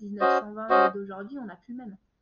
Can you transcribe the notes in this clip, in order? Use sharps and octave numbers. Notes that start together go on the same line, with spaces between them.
C#4 F#4 C5 D#5
C#4 F#4 C5 D#5